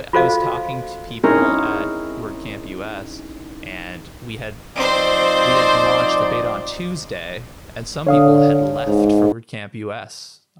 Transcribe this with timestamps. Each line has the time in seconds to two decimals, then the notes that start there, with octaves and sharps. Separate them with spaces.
0.13 F4 F#4 A4 C5 D#5 F5
1.23 C4 C#4 D#4 E4 G#4 A#4
4.76 F3 C4 D#4 C5 D5
8.07 D3 C#5 F5 D#6
8.87 G#2